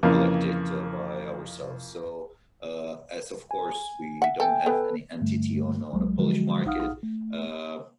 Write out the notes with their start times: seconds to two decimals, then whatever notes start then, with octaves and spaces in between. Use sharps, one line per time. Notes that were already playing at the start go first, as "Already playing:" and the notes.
0.03 F2 C#3 E3 A#3
3.51 G#5
4.22 E5 F#5
4.40 A4 E5 G5 G#5
4.66 B3 A4 B4
5.21 G2 D3 G3 A3
5.93 B1 F#3 G#3
6.18 D3 F3 F#3 G#3 F#4
6.66 A#1 D#4 F5 F#5 D#6 F6
7.03 A3